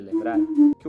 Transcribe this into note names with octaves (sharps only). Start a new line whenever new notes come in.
E4
D#4
D4